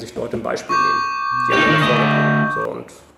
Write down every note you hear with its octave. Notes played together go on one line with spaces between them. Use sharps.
C#6 D6 G6
D#4 G4 G6
D#3 D#4
D2 D#5